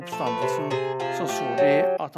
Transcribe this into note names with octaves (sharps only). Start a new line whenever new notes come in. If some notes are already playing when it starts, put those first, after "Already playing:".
Already playing: F3
A3
B4
C3
C3 G#4
F3 G#4
A3 G4
F#3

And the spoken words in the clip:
oppstandelsen, så så de at